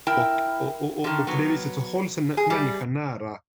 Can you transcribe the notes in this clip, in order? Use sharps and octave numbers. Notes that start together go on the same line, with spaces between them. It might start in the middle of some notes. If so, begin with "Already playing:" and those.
E4 A#4 G5
D3 D#3
F#3 B3
G#4
G3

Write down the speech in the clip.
Och, och, och, och på det viset så hålls en människa nära